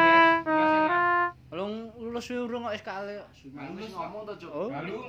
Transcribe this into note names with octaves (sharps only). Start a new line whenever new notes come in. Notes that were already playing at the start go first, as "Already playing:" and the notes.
Already playing: E4
D#4
F4